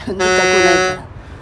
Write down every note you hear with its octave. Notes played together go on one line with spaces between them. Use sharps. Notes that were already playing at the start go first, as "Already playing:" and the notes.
F#3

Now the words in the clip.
学校ないから。